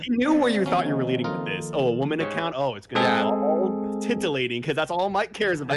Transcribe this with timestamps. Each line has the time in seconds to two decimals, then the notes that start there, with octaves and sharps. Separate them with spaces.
0.25 C#3 B3 C4 D5
0.66 D#3 F3 F#3 A#3 C#4
0.85 D#5
1.24 D#4 F4 A4 A#4
2.20 G#2 G4 G#4 C#5 F#5 G5
2.95 G#3 C4 G#4 A4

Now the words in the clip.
He knew where you thought you were leading with this. Oh, a woman account. Oh, it's going to Yeah. be all titillating because that's all Mike cares about.